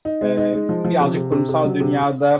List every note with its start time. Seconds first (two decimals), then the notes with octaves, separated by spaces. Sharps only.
0.05 D#4
0.21 G#3
0.37 D#4
0.53 G#3
0.69 F3
0.85 F3
1.00 C3
1.16 C3
1.32 C3
1.49 C3
1.64 F#3
1.80 C3